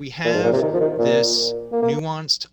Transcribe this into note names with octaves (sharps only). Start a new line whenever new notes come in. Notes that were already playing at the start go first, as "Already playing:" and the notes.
A#2
G#2
A#2
C3
D#3
F3
D#3
A#2
A#3
A#3